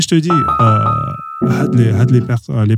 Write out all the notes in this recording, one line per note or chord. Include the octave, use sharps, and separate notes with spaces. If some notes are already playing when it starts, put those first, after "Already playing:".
E6
D#6
D#6
E6
D#6
C3 F#3 A3